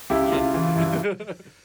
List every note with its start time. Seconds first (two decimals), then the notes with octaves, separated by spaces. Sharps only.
0.10 C#2 E4 G4
0.32 C#2 F4
0.54 E3 F4
0.76 G2 E4